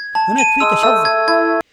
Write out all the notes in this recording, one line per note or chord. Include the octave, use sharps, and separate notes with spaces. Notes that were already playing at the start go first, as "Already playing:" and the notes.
Already playing: G#6
A5
D#7
G#3 E6
A3 E6
G#6
E4 G#6